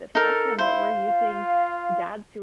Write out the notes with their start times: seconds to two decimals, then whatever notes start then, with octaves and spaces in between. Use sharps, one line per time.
0.15 D#4 A4 A#4
0.59 E4 C5 F5
1.07 F4